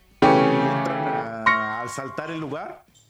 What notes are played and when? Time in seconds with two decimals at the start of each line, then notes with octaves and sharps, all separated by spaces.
0.22 C#3 E3 A3 C#4 G4
1.46 C6 C#6 F6 A#6 C#7